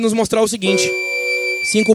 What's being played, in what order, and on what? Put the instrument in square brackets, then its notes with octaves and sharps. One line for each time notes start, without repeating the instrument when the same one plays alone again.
[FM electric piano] F#4 B4 C#5 [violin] D7